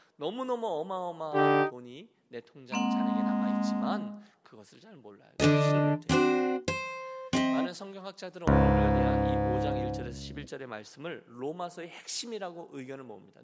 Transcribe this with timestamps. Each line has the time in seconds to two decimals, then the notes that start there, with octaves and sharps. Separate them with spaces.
1.34 D3 D#4 G4
2.72 G#3 A#3 C4 F#5
5.40 D3 D4 A4 D#5
6.09 C4 D4 F#4 C5
6.68 C5
7.33 C4 D#5 E5
8.47 C#2 G#2